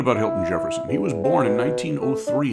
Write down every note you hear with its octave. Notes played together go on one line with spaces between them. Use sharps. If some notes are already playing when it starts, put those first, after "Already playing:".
E4
E4
E2
C4
B2
A3
D4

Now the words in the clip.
about Hilton Jefferson. He was born in 1903